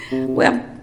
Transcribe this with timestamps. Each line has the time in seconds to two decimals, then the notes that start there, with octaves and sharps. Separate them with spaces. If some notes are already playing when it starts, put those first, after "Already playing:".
0.12 C3
0.28 C3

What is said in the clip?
well,